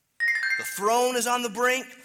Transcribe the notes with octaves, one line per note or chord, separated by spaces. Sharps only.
A#6
C7
A6
G6
C7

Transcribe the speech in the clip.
The throne is on the brink,